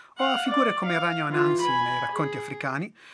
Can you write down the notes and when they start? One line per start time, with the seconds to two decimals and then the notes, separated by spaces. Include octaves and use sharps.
0.18 F5 F#5
0.49 D5
0.86 F5
1.30 E3 F4
1.61 G#5 B5
2.13 G#4